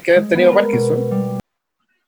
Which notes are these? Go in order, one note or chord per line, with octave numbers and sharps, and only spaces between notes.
G#3
B3
A#4
B2
G3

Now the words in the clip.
que han tenido Parkinson,